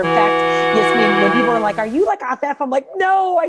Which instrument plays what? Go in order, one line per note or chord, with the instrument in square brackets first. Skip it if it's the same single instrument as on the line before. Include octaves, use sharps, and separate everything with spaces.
[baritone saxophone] E3 [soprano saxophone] F#4